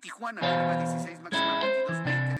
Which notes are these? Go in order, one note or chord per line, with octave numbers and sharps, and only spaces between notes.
B2 E3 C5 C#5 F5
G#3 C#4 E4
C5
E3
C3 D4